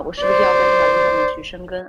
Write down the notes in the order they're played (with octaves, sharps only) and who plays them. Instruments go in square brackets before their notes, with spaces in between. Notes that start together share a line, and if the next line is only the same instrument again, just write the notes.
[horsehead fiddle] C5 D5